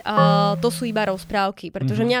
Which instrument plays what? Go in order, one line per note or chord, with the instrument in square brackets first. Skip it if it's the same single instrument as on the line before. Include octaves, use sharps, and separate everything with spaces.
[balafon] E3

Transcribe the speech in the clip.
A to sú iba rozprávky, pretože mm-hmm.